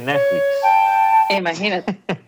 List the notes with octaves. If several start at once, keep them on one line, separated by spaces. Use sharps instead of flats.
C#5
G5 A5